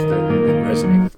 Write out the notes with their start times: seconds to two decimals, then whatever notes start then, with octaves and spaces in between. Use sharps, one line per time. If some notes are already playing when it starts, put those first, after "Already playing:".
Already playing: D#3
0.12 F4
0.30 A#3
0.47 D#3
0.65 D#3
0.84 F#3